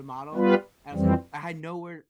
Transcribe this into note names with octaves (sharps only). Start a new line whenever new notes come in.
G3 B3 F4 B4
F2 E3 G3 C4